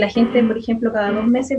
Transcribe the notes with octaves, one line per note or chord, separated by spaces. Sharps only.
G3 B3
A3 C4
A3 C4